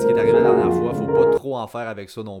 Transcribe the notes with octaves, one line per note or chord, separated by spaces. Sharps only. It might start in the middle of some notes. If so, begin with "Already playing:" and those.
Already playing: C#2 C#3 F#3 A#3 A#4 C5
C#3 F#3 A#3 A#4
G#4
F#4
F2 F4
C#3 G#3
A#4
G#4